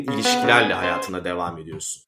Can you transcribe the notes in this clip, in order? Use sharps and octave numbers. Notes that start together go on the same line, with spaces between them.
C#3
B3
C#3
G#5
C5